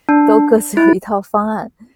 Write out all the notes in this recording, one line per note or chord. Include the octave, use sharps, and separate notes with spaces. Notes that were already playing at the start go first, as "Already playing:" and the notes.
D4
E4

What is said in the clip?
都各自有一套方案。